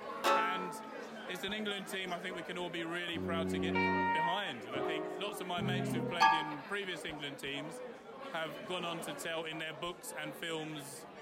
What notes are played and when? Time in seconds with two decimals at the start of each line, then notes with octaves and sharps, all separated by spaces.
0.24 A3 C#4 G#4 A4
3.15 F#2
3.75 A#4 A#5
4.72 D#4 F#4 G#4 C#5 D#5 F5
5.58 C3 F3 G#3
5.92 B3 A#4
6.21 G5 A5 A#5 D6 G#6